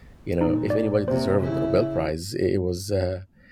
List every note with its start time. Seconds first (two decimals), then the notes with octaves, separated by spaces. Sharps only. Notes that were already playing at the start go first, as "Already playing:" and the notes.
0.41 A#2 D#4
0.70 D5
1.08 C3 A#3 C5
1.40 C#3 E4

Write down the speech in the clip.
you know if anybody deserved the Nobel Prize, it was uh,